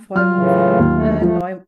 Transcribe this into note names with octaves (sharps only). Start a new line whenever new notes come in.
F#3 F4 F6
A2 C#3 E3
D#2
D2 A3
F3 A3